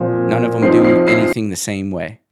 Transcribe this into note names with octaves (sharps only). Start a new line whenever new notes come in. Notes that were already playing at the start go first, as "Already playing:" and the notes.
Already playing: A#2 F3 C4
F3 C4 D#4 C7
C7
C7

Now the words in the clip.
None of them do anything the same way.